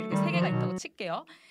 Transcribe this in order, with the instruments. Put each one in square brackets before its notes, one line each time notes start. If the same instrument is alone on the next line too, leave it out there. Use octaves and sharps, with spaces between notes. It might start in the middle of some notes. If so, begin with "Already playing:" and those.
Already playing: [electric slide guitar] A3
[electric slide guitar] D#3 [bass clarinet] G3
[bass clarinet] F3
[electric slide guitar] F#3
[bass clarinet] B2